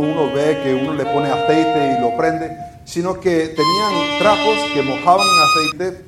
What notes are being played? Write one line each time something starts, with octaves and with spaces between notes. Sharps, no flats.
C#4
A#4 F5
C6
D4
D#6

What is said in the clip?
uno ve que uno le pone aceite y lo prende, sino que tenían trapos que mojaban aceite